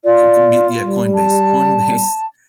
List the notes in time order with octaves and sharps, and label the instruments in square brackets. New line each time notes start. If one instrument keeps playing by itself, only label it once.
[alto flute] F4 [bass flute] D5
[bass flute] G3
[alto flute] A5